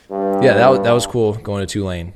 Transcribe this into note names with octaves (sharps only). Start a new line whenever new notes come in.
G2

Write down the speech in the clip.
yeah, that was, that was cool going to Tulane.